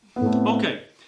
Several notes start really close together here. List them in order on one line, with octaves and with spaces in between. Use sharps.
B3 A2 A3 C4